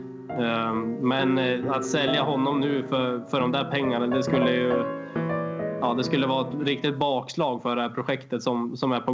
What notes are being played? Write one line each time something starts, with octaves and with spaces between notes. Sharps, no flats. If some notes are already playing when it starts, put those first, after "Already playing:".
Already playing: C3 F#3
D#3 F5
A#3
F#3
C3
D#3 E5
A#3
C#4
E3
G#3 D5
C#5
E3
C#5
C5
C#4 C#5
E3
D5
G#3 D#5
E3
B3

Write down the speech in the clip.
Eh, men eh, att sälja honom nu för, för de där pengarna det skulle ju Ja, det skulle vara ett riktigt bakslag för det här projektet som, som är på